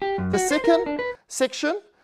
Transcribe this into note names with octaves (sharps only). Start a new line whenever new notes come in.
G4
F#2
F#4
C5
A#4
D4
B4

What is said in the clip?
The second section